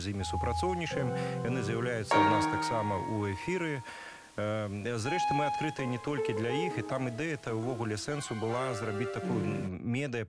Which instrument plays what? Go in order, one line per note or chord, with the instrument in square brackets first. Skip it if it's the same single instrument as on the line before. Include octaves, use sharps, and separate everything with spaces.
[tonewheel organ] E2 [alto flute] G#5
[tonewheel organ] C3 F3 [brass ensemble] G3 C4 F#5 [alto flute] B4
[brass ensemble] G3
[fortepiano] D#3 A#4 C#5 [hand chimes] A#5
[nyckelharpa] G#5
[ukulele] C5
A4
C5
G#4
D#4
E5
E4
F4
[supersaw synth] F#5 G5 C6 C#6 F#6
G4 D5 F5 E6
D3 E3 F#3 G3 F4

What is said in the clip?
з імі супрацоўнічаем. Яны з'яўляюцца ў нас таксама у эфіры зрэшты мы адкрытыя не толькі для іх і там ідэя это ўвогуле сэнсу была зрабіць такую медыя